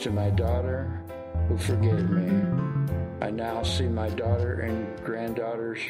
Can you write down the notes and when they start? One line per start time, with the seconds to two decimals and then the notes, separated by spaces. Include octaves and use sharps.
0.09 G2
0.25 G2
0.34 F2
0.44 E2
0.54 F2
1.35 E2
1.49 F2
1.65 G2
1.81 G#2
1.92 E3
1.97 F3
2.12 F3
2.29 G3
2.43 F3
2.52 C3
2.59 C#3
2.75 C#3
2.91 F2
3.63 E2
3.69 F2
4.26 G2
4.32 F2